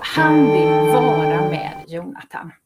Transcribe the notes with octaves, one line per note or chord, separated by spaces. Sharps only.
D3 D#3 A4 G5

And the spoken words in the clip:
han vill vara med Jonathan.